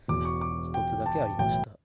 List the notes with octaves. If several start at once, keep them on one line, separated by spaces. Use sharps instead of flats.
E1 E2 B2 D6
C#6
D6
G5
A5
B1 A2 E3 G5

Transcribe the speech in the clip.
一つだけありました。